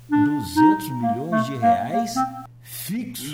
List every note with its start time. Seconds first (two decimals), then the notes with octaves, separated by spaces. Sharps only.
0.11 D4
0.56 D#4
1.03 A#3
1.32 A3
1.62 A#3
1.93 A#3
2.16 C4